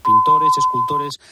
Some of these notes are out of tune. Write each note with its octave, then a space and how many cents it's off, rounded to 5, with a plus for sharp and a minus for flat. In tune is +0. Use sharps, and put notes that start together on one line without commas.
C6 -45